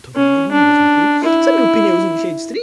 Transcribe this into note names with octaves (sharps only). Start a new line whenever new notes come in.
C#4
D4
E4